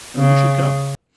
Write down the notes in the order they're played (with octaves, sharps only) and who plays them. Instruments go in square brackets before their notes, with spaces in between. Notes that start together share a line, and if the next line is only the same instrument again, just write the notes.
[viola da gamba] C#3